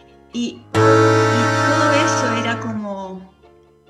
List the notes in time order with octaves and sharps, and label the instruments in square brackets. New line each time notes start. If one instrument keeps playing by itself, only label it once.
[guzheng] A2 [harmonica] A3 C#4 D#4